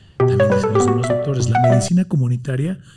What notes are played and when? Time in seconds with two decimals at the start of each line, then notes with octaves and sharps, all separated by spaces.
0.20 B2 G4
0.40 C#5
0.50 G3 B4
0.63 A4
0.75 B3 G4
0.88 F#4
1.04 E5
1.10 B2 D5
1.40 B2
1.55 F#5
1.64 E5
1.70 G3 D5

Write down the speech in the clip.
también dicen los demás doctores. La medicina comunitaria